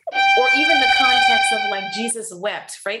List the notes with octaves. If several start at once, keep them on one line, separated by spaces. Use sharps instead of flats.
G5